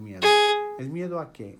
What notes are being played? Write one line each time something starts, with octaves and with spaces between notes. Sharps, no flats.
G#4